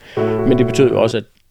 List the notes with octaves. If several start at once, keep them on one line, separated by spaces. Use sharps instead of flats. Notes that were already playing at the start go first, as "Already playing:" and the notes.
A2 A3 E4 F#4
A4
F#4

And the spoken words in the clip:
Men det betød jo også, at